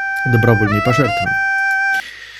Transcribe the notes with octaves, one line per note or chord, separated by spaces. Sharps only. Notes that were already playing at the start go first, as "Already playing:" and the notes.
Already playing: G5
D5
E5
F5
E5
E5
F5
G5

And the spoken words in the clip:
добровольные пожертвования.